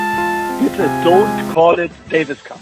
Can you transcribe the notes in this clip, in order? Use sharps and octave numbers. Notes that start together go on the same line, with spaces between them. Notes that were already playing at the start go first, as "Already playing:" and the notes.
Already playing: G#3 F4 A5
F4
C4
C3 G#5
G#3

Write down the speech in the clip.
Bitte don't call it Davis Cup.